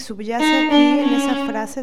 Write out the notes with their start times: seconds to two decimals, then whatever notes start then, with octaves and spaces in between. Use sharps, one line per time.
0.40 D#4
0.70 D4
0.99 C#4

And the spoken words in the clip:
subyace aquí en esa frase